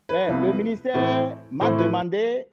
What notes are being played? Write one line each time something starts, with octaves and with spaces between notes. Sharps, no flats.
B4
C2 C3 F3 B3 E4
A2 E3 A3 C4 E4
A2 E3 A3 C4 E4 C5
B4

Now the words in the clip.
Mais le ministère m'a demandé